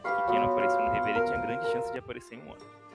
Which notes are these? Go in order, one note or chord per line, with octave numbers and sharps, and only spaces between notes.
G4 B4 F5 C#6
F#3 B3 F4
F5
A#4
A#4